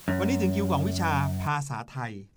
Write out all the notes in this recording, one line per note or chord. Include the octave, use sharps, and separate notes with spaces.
F#2